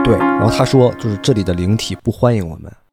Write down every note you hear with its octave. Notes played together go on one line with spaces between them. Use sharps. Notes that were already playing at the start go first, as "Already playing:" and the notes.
Already playing: C#4 F4
C#4 F4
D#4